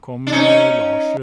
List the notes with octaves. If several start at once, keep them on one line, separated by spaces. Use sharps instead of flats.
D4
C#4 D#4